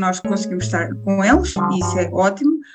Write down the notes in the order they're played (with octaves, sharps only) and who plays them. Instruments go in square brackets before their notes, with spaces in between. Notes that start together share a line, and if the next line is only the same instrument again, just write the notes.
[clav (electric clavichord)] G#3 C#5 [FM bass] A3
[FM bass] A2
C#2
[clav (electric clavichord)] D3 F3 [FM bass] G3
[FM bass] G2 [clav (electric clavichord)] F3 G3 F#4